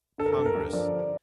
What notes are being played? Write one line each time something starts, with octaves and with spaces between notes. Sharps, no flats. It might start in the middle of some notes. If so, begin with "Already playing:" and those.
D3 A4
A#4
A4
G2
A#4
G2
F3 D5
D3